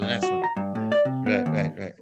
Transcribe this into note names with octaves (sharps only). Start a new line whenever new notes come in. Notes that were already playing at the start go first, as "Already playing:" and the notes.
G2
F#4
A#5
G2
A2
D5
C3
B3
D#2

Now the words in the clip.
the next one. Next one. Right, right, right.